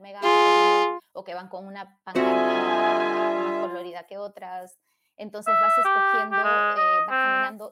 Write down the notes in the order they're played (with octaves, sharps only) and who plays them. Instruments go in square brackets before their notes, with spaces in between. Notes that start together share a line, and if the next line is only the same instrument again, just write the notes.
[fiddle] F4 [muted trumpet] G#4
[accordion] D3 G3 E5 [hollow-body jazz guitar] C4 F#4 [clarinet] F4 [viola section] D#5 G#5
[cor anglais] E5
G4
G4
G#3
D#5
C4